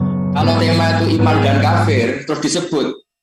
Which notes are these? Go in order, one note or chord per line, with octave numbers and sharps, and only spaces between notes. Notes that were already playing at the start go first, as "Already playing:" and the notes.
Already playing: F#2 C#3 F#3 B3 C#5
G#2 F#3 B3
G#2 F#3 B3 B4
G#4